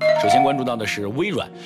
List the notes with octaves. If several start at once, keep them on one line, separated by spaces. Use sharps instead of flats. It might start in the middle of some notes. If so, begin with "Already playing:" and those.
D#5
E5
A#5
F5
F#5